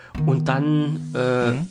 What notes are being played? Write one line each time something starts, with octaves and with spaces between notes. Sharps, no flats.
D#3 B3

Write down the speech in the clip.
und dann äh, mhm.